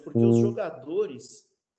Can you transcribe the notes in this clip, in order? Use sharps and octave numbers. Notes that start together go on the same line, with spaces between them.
A#2